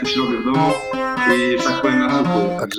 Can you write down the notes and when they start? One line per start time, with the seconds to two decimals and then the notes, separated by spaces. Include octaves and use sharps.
0.04 G#4
0.54 D#3
0.69 C5
0.93 C4
1.17 B3
1.29 C5
1.59 E4
1.83 D4
2.09 C#3
2.25 F3